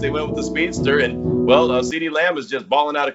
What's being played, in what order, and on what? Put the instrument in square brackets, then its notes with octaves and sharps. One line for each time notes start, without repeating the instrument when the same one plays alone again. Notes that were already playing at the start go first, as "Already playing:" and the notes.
Already playing: [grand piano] B1 B2 A3 E4 A4
B1 B2 A3 E4 A4
E2 B2 F#3 B3
E2 B2 F#3 B3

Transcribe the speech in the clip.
They went with the speedster, and well, uh, CeeDee Lamb is just balling out of